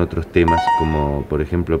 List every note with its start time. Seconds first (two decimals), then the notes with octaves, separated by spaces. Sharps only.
0.48 A#5
0.58 F#5
0.67 A#5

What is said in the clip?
otros temas como por ejemplo